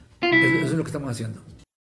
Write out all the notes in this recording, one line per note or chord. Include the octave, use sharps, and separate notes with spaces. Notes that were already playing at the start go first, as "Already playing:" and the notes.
F4
C2 E4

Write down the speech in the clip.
Eso, es lo que estamos haciendo.